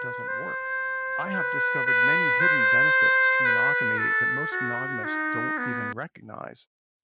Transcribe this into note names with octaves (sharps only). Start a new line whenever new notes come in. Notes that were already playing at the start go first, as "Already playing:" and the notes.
Already playing: B4
C5
B4
B4
C5
B4
A4
F#4
D#4
B3